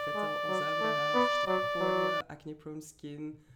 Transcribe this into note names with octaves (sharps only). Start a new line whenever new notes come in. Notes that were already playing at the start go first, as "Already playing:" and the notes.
Already playing: D5
G#3
F#3
A3
B3
F#3 D5
F#3